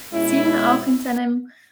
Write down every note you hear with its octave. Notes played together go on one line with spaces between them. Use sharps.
B2 G#3 C#4 E4